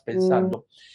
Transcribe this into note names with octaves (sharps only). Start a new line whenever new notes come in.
F#3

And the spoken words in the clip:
pensando,